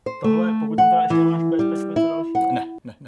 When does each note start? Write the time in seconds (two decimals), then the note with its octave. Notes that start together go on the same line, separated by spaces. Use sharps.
0.06 C5
0.24 A3
0.78 F#5
1.10 E3
1.59 G3
1.96 E4
2.35 F#5